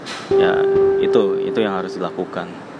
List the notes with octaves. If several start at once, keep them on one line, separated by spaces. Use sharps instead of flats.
G4
G4